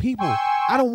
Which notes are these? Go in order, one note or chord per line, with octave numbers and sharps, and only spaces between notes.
G5 G#5 C6 C#6 E6